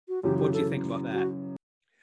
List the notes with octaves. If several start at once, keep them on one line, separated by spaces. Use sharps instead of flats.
F#4
F#2 C#3 E3 G4
G4
A4
F#4